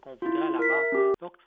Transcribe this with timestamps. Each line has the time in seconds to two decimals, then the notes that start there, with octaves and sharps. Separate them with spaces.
0.22 E4 F4
0.59 A#4 B6
0.73 E5
0.92 C#4 G4